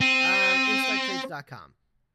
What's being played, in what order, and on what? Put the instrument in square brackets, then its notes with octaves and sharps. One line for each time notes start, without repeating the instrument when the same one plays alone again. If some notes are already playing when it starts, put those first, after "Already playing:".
[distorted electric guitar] C4 [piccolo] D#7